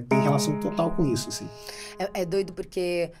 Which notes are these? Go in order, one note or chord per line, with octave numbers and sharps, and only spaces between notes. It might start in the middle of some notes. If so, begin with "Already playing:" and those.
G#3 E5 A#5 C#7 D7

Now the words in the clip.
tem relação total com isso, assim. É, é, doido porque